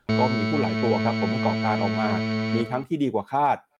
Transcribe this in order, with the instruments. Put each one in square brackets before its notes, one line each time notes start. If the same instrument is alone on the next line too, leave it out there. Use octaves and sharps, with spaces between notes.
[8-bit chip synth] A2 A3 C#7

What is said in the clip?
ก็มีหุ้นหลายตัวครับผลประกอบการออกมามีทั้งที่ดีกว่าคาด